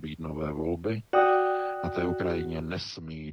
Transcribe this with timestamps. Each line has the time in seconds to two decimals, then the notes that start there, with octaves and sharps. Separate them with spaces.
1.13 F#4 D5 G5 D#6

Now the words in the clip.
být nové volby, na té Ukrajině nesmí